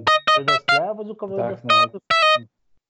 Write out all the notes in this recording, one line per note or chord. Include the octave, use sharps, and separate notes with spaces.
D#5
D#5
E5
F5
D#5
E5
D#5